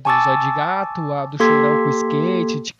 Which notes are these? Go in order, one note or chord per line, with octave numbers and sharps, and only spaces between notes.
G#5 A5 C#6 D6 E6 A6
A#3 G4 A4 C6 G#6 B6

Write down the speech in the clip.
Do zóio de gato, a do chorão com skate,